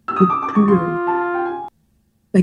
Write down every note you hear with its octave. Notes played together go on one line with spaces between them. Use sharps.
E6
D#6
D6
D6
C#6
F4 C6
A5
G5
G#5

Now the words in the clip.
beaucoup plus... Bah,